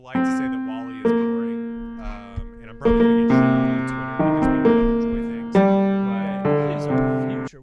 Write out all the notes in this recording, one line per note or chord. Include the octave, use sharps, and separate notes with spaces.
C4
A#3
A#3
A#3
C3
D#3
C4
A#3
G3
D3
C3